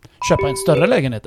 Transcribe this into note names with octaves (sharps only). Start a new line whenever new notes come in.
B5
G4
B4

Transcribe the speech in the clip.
köpa en större lägenhet.